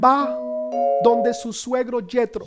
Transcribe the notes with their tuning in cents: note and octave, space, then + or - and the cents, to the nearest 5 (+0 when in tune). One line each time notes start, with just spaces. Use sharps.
B3 +0 B4 +0 D#5 +0
A4 -25 C#5 +0 F5 +0